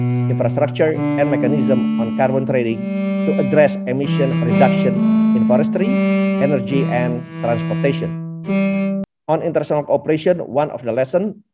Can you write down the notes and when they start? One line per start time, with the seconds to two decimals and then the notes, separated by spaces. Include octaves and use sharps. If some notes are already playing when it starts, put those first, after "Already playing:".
Already playing: B2
0.95 D3
1.40 A3
2.72 G3
4.04 E3
4.49 G3
4.92 A3
5.81 G3
6.70 E3
7.14 E3
8.46 G3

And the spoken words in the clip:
infrastructure, and mechanism on carbon trading to address emission reduction in forestry, energy, and transportation. On international cooperation, one of the lessons